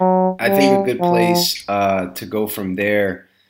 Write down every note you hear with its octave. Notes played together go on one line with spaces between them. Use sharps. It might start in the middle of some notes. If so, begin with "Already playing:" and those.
Already playing: F#3
G3
F3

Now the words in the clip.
I think a good place uh, to go from there.